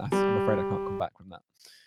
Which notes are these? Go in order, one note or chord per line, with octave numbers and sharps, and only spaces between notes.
G3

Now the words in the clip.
ask. I'm afraid I can't come back from that.